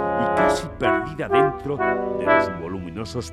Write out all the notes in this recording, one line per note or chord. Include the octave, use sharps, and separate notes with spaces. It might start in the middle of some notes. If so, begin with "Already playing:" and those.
Already playing: C#3 F3 G#3
D4 E4
E4 F#4
F4 G4
B2 G3 E4 F#4
D4 E4